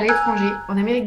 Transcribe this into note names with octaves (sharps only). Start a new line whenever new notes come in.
G#5 A#5 E6 F#6 G#6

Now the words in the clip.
l'étranger, en Amérique